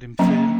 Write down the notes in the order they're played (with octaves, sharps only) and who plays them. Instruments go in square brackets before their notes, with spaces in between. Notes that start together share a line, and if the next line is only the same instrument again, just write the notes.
[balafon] F#3 A#3 C#4